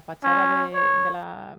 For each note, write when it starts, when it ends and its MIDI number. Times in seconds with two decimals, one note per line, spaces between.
0.24 0.64 61
0.74 1.10 73